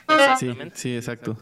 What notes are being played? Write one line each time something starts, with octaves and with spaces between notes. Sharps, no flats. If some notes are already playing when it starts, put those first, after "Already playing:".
D#4
C#4
C4